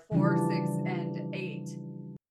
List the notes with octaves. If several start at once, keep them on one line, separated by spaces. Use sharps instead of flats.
C#3 E3 F3 G3 D4 F4